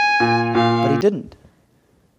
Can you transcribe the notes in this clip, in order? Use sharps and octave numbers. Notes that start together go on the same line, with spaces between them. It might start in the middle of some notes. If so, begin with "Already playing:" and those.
Already playing: G#5
A#2
A#2 F5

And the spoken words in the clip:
But he didn't.